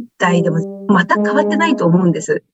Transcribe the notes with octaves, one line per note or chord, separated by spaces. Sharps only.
G3
G#3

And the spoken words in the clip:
代でもまた変わってないと思うんです。